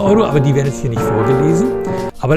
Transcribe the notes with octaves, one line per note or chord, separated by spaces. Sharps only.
A#2 F#3 G#4 A#4
A#2 F#3 A4
G#4
G4 A4
A#2 F#3